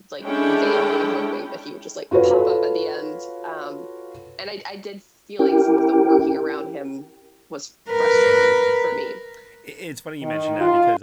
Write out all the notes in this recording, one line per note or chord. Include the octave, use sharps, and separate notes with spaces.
G#3 C#4 D4 E4 A4 G5
F4 F#4 A4 B4 C#5
C#4 E4 G4 A#4 G5
A#4 B4
D#3
F4